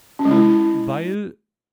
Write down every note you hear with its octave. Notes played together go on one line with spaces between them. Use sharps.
C#4
G#3
E4